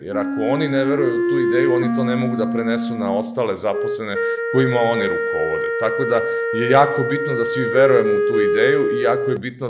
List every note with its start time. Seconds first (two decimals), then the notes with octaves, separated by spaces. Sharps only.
0.12 C#4
0.98 F4
1.83 A#3
3.73 G#4
4.15 A#4
4.37 A#4
7.75 G#4
8.04 G#4
8.32 G#4
8.60 G#4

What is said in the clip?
Jer ako oni ne veruju u tu ideju, oni to ne mogu da prenesu na ostale zaposlene kojima oni rukovode. Tako da je jako bitno da svi verujemo u tu ideju i jako je bitno